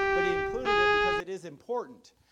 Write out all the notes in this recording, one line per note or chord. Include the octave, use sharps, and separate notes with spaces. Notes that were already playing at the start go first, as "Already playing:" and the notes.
Already playing: G4
G#4